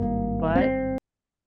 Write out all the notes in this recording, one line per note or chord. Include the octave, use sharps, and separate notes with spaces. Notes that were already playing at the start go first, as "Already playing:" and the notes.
Already playing: G#1 G2 A#3
C4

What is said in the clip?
but